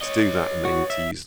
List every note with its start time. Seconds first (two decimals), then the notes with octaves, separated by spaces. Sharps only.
0.02 C#5 D#5
0.65 F#4
0.90 E5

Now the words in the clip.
to do that and they need to use